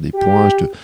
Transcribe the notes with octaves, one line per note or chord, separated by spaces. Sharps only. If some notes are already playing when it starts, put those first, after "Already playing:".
G4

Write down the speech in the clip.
des points, je te,